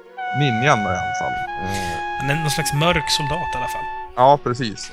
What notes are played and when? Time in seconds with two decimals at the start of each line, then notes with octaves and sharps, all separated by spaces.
0.20 F#5
1.48 G#5
2.76 A5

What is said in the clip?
Ninjan då i alla fall. Eh, Han är någon slags mörk soldat i alla fall. Ja, precis.